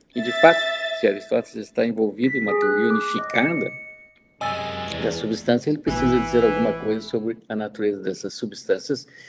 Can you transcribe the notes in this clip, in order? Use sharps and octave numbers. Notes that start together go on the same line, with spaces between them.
E5 A6
B6
G#4
F#6
D6
D#5
C#7
F#2 C3 G#3 D#5 G#5 E6 A6
E2 D5
A1 B2 E3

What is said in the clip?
E, de fato, se Aristóteles está envolvido em uma teoria unificada da substância, ele precisa dizer alguma coisa sobre a natureza dessas substâncias